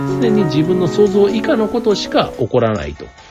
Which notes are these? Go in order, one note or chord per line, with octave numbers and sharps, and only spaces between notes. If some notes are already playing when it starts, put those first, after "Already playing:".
Already playing: C#3 C#4
F#3
F#4
D#4
B2
G#3
B2
F#4
A3
C#4
A4
A4
B3
D#4
C#5
B4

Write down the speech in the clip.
常に自分の想像以下のことしか起こらないと。